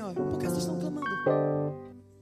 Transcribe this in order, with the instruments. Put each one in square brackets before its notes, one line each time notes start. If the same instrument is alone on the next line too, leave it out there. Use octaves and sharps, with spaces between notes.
[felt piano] G1 F#4
[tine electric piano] F3
C#6 G6
[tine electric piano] D3 D5 [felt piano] G4 C5 D#5